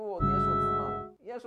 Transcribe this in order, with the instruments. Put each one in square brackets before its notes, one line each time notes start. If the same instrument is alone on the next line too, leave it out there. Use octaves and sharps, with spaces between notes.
[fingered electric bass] G1 C#3 G3 [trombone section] D2 G#3 F#4 [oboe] E5 [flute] E6